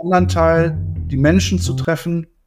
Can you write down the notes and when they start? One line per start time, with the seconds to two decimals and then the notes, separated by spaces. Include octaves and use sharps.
0.19 F#2
0.39 E2
0.56 D#3
0.74 F#1
0.96 E1
1.26 F1
1.46 F1
1.66 C3